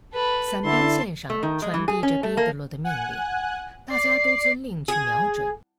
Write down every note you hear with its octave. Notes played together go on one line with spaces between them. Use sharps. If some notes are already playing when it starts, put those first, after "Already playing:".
A4 B4
D3 E4 A5 C6
A3
D#3
G#3
E3
G#4
C#4
A3
A#3
F#5 G#5 F#6
D5 C7
G#4